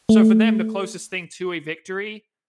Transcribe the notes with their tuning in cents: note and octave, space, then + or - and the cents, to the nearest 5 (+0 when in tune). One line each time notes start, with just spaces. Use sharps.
A3 +0